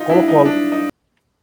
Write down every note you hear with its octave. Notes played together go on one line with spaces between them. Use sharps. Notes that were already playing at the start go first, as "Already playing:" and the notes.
Already playing: D#4 F4
D4 E4
D#4
D4
D#4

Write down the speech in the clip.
Colo-Colo.